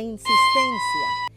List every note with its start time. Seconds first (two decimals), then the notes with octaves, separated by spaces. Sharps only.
0.27 C6
0.74 B5